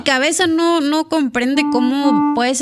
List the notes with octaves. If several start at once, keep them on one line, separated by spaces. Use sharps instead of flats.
D4
D4